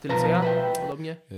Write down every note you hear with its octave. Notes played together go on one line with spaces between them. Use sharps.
B1 F3 B4 F5 A5 A#5
B4 E5 G5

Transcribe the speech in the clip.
Tyle co ja? Podobnie?